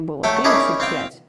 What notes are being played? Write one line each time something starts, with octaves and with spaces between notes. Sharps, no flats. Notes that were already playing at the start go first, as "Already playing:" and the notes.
F#3 A3 A4 G5
C#4 D#4 E4 G#4 A#4 D5
C4 F5 G5